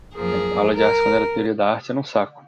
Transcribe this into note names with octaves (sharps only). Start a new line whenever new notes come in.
F#2 F3 A#3 G#4
A#4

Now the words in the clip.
A aula de artes quando era teoria da arte era um saco.